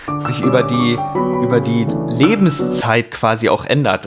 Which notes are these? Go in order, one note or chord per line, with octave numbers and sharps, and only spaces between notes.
D3 D6
E6
G3 C#4 D6
D6
D6
D3 C#6
G5
F#3 B3 B5
B5
C#3
E3 A3 D4
D3 E6
F#3 B3 D4